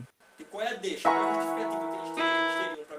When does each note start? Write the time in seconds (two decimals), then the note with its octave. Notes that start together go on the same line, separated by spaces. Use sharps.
1.05 E3 A#4 E5 F#5 G#5 C#6
2.17 E4